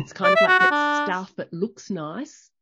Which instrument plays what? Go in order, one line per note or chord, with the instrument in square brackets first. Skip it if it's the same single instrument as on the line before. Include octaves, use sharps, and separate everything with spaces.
[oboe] D5
E5
F#4
F#4
D4